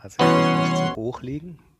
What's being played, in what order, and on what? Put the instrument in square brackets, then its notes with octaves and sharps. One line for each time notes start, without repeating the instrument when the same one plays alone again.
[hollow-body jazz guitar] C2 E3 [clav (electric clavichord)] B2 B3 [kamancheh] C#4 [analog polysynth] C#5 F#5 C6